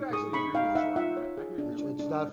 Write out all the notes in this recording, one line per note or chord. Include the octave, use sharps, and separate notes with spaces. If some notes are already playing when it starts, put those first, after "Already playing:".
Already playing: D#4
G#4 C#6 D#6
D#4 B5 C#6
D#4 F5 G5
D#4 E5 F#5
F4 E5 F#5
C#5
G#4
D4
D4
D4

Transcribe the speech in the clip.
because actually they won agree with division. you on that. I could agree It's, with it's you not on